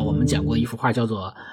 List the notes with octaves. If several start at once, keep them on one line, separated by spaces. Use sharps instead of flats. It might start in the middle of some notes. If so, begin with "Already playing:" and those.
Already playing: D#2 D3